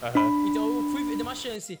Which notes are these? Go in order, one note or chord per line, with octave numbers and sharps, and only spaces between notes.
D4 B5